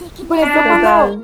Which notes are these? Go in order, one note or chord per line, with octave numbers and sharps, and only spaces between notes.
D4